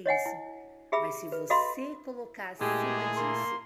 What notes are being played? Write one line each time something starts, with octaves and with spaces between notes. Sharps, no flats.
C#5 D#5 F#5 G#5
E4
G4 G#4 E5 B5 E6
B4
F#4 A4 D#5 F5 B5 C6
A#2 G#3 A3 E4 G4 G#4
A#3 C6